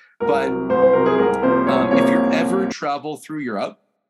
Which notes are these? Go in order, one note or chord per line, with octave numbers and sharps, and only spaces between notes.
C2 A#4
C3 F#3
C2 C5
C5
C3 F#3 A#4
G#4
C2 A#4
C3 F3 A#3 C#4 C5
C2 C#5
C3 F3 A#3 C#4 C#5